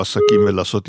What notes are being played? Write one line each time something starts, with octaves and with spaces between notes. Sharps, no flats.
G#4